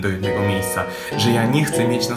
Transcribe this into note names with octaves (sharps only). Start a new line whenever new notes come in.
F#3 B3 A#4 D#5 B5
D3 G3 G#3 G4
A2 C3 E3 F#3